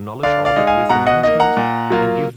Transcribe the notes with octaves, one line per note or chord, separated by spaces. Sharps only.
D3 D5 F5
D5 F5
G#3 D#4
F5 G#5
B2 F#5 A#5
D#5 F#5
A#3 D#4 D#5
F#5 A#5
A#2
F#3 A#3 F4